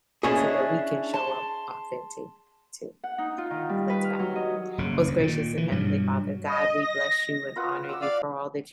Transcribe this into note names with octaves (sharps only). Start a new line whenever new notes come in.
C#4 D4 E4 G#4 C#5 D#5
A5 C6
F#5
D#4
F4
D#3
G3
B4
F6
F#3
D#5
F#1 C#3
D2
A#2 D#3
E3
G2 B2 F#3
D#5
A#6
F4 B4 F#5
D6 E6
D5 F5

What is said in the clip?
so that we can show up authentic too. Let's bow. Most gracious and heavenly Father, God, we bless you and honor you for all that